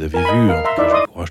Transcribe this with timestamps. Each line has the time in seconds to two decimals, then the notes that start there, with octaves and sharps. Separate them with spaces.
0.14 A#4 G#5
0.25 D#5 B5
0.48 A#4 F5
0.65 E5 A#5 C6
0.78 D#4 E4 D5 E5
0.90 D5 D#5 C6 D6 D#6